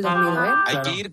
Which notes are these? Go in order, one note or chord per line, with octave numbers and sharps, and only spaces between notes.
F3
G4
F3
B3
G4